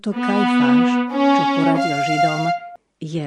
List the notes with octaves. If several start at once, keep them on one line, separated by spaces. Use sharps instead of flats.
B3
C#4
F5